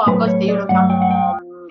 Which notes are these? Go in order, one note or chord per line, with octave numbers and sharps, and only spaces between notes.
A2 F#3 A3 B4
C#5
D5
G2 F#3 A3 F#5
G5
F#5
G5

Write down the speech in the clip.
a volte io lo chiamo mm,